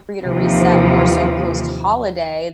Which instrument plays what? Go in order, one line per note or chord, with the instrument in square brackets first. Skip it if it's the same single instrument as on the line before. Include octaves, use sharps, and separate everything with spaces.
[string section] D#2 C3 E3 F3